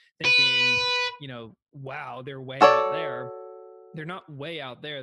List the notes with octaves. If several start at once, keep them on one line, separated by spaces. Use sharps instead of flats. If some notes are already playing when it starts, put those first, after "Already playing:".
B4
F#4 A4 C#5 D5